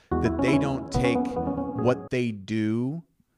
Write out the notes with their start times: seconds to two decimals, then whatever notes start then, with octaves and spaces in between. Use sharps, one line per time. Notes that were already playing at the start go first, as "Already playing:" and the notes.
0.11 E2 E3 G#3 F#4
0.25 E4
0.39 C#4
0.48 E4
0.53 E2 E3 G#3 C#4
0.94 E2 E3 G#3 B3
1.04 C#4
1.15 B3
1.36 E2 E3 G#3 B3
1.47 C#4
1.57 C#4
1.78 G#2 F#3 G#4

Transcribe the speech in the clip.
that they don't take what they do,